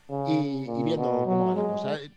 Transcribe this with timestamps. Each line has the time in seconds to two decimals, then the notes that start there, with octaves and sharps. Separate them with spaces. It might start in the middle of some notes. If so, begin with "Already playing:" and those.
0.10 C#3
0.67 A#2
0.97 B2
1.26 F#3
1.55 G#3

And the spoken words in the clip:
y, y, viendo cómo va la cosa.